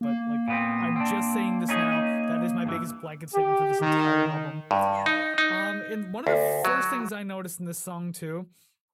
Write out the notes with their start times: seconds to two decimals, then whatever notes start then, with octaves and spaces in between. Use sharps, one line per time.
0.01 A#3
0.48 A#2 B3 C4
0.96 C4 D4
1.69 C#4 D#4 G#4
2.65 G2 E3
3.34 G4
3.80 D#3
4.71 G2
5.06 D#4
5.38 D#4
6.27 D2
6.65 F#3